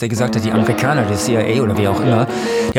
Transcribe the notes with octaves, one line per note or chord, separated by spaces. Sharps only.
A2
A2
F4
A#2 D#4
A#2
A2
A2
A#2 F#4
F4
D#4
A#2 F4
A2 F#4
A#4
A2